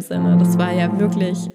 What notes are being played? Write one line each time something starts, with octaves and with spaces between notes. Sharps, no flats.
A2 F3